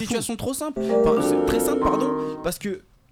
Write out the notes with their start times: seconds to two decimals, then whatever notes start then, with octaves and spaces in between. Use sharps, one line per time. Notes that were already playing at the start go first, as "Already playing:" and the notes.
0.76 C3 A3 G4
0.89 G3 A#3 A#4 D5
1.17 F2 C4 D4 F#4 A4 A#4
1.82 D#3 C6